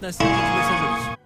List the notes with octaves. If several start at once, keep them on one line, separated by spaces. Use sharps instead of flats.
F#2 A#3 E4 G#4 C#6 D#6 G#6